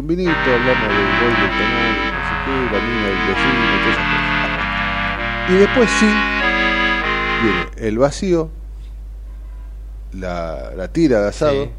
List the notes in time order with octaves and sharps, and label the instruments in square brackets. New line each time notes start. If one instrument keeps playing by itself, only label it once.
[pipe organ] C3 D#3 G3 C4 D#4
A#2 F#3 A3 C4 E4
G3 C4 E4 A4
E2 C#3 F#3
G#3 B3 E4 A4
D#3 G3 A#3 C#4 E4
C#3 F3 A3 D4
G2 E3 G3 A#3
A#2 G3 A#3
G#3 C#4 F#4 B4
G3 B3 E4 G#4 C#5
D#3 G#3 C4 F4 G#4